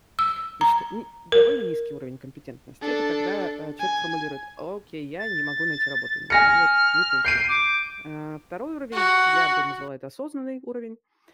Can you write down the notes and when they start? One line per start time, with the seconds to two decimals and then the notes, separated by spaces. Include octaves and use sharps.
0.19 E6
0.61 A#5
1.32 A#4
2.82 D4 A4
3.79 G#5
5.19 A6
6.30 G#5 F6 A#6 C#7
7.25 G6 C7 D7 D#7
7.48 D6
8.93 F#4